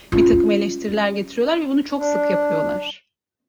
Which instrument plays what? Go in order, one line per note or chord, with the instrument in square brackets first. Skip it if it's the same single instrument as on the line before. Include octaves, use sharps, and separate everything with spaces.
[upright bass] C#4 F4
[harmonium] D4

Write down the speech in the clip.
bir takım eleştiriler getiriyorlar ve bunu çok sık yapıyorlar.